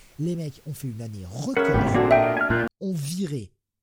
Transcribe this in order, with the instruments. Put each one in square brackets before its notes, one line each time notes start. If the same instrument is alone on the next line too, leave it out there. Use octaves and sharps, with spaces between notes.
[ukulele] C#4 E5 [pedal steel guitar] G#4 B4 F#5 [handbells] A#4
[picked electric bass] G#1 A2 C3 [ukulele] G4
[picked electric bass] A#2 [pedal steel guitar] C4 G#4 [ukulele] D4 F#4 A4
[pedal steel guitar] A#4 D#5 [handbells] E5 G5
[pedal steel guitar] G#5 F6
[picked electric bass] A#2 [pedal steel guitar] D5 F#6 G6